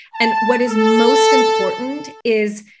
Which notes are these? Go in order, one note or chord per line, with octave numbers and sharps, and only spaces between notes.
A5
A4